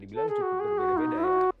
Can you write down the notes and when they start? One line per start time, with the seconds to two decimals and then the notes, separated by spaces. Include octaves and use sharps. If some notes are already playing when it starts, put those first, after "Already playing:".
0.16 A4
0.29 G#4
0.42 F#4
0.60 G#4
0.78 F#4
0.97 D#4
1.19 E4
1.24 F#4